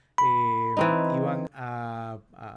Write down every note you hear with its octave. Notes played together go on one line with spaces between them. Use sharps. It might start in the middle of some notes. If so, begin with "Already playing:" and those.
B5
E3 C4 D#4